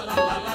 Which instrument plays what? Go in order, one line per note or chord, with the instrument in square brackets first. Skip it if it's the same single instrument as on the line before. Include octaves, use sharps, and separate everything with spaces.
[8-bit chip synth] C#5 [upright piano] A5 C#6